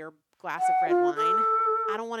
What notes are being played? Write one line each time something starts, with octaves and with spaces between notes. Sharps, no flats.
F#5
F4
A4